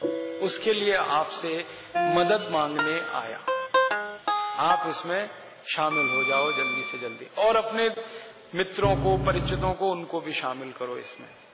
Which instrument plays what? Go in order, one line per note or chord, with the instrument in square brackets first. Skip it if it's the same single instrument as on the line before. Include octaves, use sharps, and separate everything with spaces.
[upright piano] E4 B4 C#5
G4
[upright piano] F3 [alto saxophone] F4
[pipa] A#4
C5
C5
G#3
G#4
G#5
[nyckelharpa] D6
[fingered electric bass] A#1 C#3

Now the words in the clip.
उसके लिए आपसे मदद मांगने आया। आप इसमें शामिल हो जाओ जल्दी से जल्दी। और अपने मित्रों को, परिचितों को, उनको भी शामिल करो इसमें।